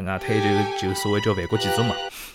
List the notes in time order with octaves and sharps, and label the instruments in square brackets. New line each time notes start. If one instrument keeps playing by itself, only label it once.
[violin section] G4 A4 G5 G#5
B5
F4 G4 B4 A#5 F#6